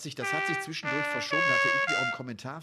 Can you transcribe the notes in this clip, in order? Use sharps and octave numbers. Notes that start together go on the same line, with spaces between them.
G4
D4
C#5
F5